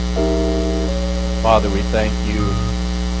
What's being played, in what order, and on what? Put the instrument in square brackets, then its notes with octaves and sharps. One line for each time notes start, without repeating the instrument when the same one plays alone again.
[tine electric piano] D#4 G4 A#4 E5
C#5
A2 D#6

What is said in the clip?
Father, we thank you